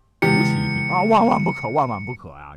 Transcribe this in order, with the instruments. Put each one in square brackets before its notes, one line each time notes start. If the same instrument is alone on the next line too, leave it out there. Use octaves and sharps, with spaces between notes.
[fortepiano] E2 G4 [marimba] C#3 G#3 [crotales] C#7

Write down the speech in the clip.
吴起一听啊，万万不可，万万不可呀！